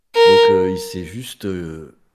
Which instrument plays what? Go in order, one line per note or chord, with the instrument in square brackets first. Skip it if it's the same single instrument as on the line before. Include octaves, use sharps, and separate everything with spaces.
[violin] A#4